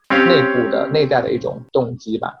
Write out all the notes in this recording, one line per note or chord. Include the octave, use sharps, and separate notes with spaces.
C4 C#4 G4 C#5 F5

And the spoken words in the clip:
内部的内在的一种动机吧。